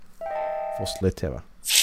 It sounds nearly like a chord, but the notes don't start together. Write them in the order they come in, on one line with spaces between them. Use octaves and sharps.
E5 G5 D#5 A5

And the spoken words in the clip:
får lite va?